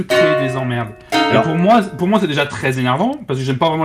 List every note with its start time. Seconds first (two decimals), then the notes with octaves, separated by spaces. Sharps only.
0.10 F4 F#4 D#5
1.12 D#4 A4 F5